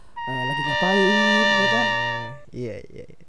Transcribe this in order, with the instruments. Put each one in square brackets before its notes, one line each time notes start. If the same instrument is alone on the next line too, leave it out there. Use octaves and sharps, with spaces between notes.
[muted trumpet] A#5
[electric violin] D5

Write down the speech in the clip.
eh, lagi ngapain ya kan Nah, iya, iya iya.